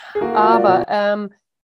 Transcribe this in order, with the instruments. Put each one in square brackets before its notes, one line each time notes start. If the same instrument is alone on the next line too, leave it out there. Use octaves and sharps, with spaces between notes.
[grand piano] G#4
[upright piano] A#3 [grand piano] F#4
[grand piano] F4
[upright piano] F#3
[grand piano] D5
[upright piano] B2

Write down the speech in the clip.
aber ähm,